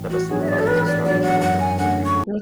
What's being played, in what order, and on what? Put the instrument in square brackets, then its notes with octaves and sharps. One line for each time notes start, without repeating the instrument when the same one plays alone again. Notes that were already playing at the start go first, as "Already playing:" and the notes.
Already playing: [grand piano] A1
[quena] F#4
[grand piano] G#2 F#3 B3 D4 [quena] G#4
[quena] E5
D5
A4
[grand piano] A1 [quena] B4
[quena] D5
[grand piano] G#2 F#3 B3 D4 [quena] D5
[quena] F#5
[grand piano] F#2 [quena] F#5
[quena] G#5
[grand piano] D3 A3 C#4 [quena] F#5
[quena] C#6